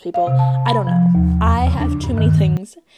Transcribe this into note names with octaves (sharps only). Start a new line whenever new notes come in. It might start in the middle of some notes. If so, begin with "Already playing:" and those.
F5
C3
A5
B5
F3
D#2
E2
C#3
D4
G2
D#3